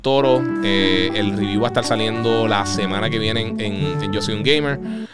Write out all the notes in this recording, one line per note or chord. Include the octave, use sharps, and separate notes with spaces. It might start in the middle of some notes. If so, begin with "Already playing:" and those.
D4 E4
D4
G3
D4
D4
A2
G4
G3
F#4 G4
A2
A2
D4
D4
A2
D4
D4
G2
F#3
F#3
D3
G2
A3
A3
A3
D3 A4
D3
G2
D3
D3
A3
F#3
A3